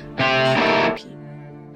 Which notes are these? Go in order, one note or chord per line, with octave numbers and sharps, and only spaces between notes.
C3 G4
A#3 D#4 E4 G4 A4